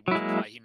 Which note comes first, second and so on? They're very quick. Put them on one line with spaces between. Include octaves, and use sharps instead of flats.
F#3 E4 G#3 A#3